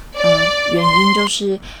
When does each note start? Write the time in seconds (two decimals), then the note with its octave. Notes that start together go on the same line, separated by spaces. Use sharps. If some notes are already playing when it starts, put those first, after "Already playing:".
0.17 D5
0.82 C6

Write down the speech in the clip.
呃原因，就是